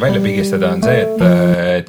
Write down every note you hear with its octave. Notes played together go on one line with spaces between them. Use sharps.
G3
A3
F3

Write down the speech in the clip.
välja pigistada, on see, et, et